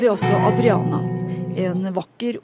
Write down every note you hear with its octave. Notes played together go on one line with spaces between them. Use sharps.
B1 B2 D#3 F3 F#4 A4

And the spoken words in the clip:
vi også Adriana, en vakker,